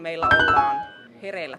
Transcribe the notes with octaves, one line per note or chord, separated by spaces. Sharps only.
E6
G6
F#6
E6
G#5